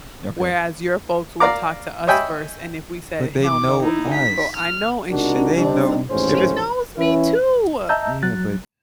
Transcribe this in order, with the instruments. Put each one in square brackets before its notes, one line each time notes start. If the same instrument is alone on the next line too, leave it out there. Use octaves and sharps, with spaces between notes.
[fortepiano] D5 F5 A#5 D6
C#5 D#5 E5 G5 G#5 B5
[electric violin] D6
D#4 E4
B6
F6
[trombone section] C#2 C3 D4 D#4 F#4 A#4
C3 G3 C4 D4 D#4
A1 F2 G#2 A3 C#4 C5
E3 C#4 E4
[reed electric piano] D#5 E5 A5 A#5 E6 G6
F#3 F#6 A6